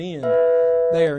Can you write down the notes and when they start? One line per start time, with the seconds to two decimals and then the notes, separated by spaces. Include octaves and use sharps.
0.23 B4 E5